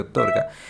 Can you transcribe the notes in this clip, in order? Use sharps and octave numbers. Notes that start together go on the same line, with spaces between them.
E5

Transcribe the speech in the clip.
otorga